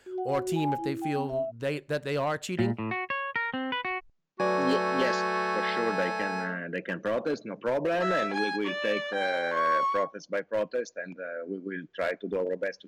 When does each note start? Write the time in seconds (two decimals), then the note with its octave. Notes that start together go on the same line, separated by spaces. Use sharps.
0.06 F#4
0.18 F#5
0.36 F#4
0.56 G#5
0.78 E4
1.02 G5
1.15 C4
1.29 E5
2.59 A#2
2.78 A2
2.91 F#4
3.10 C#5
3.36 A#4
3.54 C4
3.72 B4
3.85 F#4
4.40 F#3 A3 F#4 B4 D5 G#5
8.00 E5
8.33 G#5
8.65 D5
9.14 G5
9.53 C#6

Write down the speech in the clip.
or team if they feel they that they are cheating? Ye- yes, for sure they can uh, they can protest, no problem, and we will take uh, protest by protest, and uh, we will try to do our best to